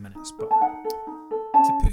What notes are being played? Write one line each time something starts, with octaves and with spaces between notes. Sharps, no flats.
D#4
A4
A5
D#4 F#5
A4
D#4
A4
C#4 A5